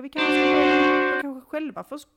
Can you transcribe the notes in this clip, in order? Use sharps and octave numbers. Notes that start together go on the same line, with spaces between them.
D4 F#4 C5